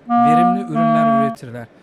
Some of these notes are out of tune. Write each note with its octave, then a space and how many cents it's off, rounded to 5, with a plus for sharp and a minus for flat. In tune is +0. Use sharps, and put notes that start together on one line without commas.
A#3 +35
A#3 -40